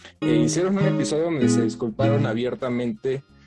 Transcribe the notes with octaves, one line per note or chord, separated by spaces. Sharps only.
D#3 G#3 D#4 G#4 C#5
D#3 G#3 D#4 G#4 C#5
A#2 G#3 B3 E4 G#4
A#2 G#3 B3 E4 G#4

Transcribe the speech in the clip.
eh, hicieron un episodio donde se disculparon abiertamente